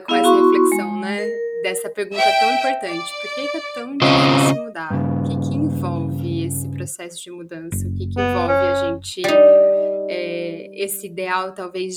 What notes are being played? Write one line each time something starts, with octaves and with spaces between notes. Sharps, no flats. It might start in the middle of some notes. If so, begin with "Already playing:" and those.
B3 E4 G#4 F5
B3 E4 F#4 C6 C#6
G#3
A#4
E5 G5
D5
C#3 C4 F4 D#5
G2 C#3
F#1
B3
C#4
G3 D#4